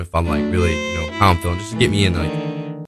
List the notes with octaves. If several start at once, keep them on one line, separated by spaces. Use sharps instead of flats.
F#3 A3 D4
C5
E4
E3 A3
D3 D#3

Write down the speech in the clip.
If I'm like really, you know, how I'm feeling, just to get me in like